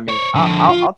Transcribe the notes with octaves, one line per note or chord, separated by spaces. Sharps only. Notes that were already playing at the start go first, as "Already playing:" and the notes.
C5 C#5
D3 F3
F4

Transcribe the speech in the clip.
mean, I, I'll I'll